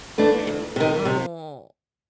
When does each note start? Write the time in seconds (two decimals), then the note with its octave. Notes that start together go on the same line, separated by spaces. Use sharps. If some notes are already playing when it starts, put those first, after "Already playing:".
0.18 E3 A3 D4
0.47 D2
0.76 C3 D#3
1.05 C3